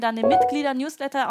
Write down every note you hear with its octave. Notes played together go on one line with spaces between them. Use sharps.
C#5
F#5
B4